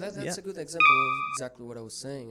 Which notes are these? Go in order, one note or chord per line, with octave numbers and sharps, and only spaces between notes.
D#6
D6